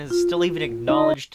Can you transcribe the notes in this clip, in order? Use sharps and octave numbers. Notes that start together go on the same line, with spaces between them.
F4
D#4 D#5